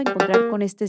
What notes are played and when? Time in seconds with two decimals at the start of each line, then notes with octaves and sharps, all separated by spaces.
0.06 G3
0.20 G3
0.34 A#3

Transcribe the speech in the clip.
a encontrar con este